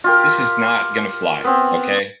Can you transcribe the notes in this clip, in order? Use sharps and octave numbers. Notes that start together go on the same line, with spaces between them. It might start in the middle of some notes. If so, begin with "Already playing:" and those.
F4 G4 A#4
B3 C4